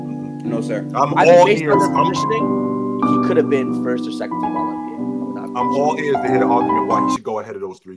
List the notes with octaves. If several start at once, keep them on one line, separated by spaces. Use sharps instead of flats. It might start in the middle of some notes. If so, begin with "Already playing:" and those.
Already playing: D3 F3 B3 G#5
D3 F3 B3
D3 F3 C4
D3 F3 C4 B5
B5
C6
B2 G3 D4
B2 G3 D4 D6
F3 B3 D#4
F3 B3 D#4 B5
G#5
B5
C3 G3 B3 D4
C3 G3 B3 D4 B5
F5
C3 G3 C4 D#4 G5
G5
G#5
B5
C3 G3 C4 D#4 C6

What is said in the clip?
Mm-mm. No, sir. I'm I all think based on ears. their I'm, he could have been first or second team All NBA. I would not. I'm all ears to hear the argument why he should go ahead of those three